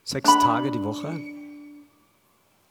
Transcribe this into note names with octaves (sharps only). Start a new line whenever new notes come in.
D4 B5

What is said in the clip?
sechs Tage die Woche